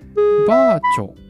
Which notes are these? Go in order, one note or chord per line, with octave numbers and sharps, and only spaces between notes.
G#4
E5
B5